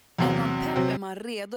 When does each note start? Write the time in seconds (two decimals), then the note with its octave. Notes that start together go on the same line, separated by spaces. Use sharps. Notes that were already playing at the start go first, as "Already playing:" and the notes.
0.19 E2 C3 F#3
0.76 C3 F#3 C4